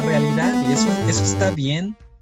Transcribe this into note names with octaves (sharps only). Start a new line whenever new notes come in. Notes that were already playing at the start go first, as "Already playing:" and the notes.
Already playing: A3
B3
B3
B3
A3
G3
A2
G2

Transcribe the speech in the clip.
realidad. Y eso, eso está bien